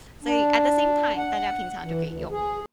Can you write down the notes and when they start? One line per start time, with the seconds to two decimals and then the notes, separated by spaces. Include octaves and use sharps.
0.24 D4
1.17 F#5
1.84 E3
2.07 D2
2.31 G#4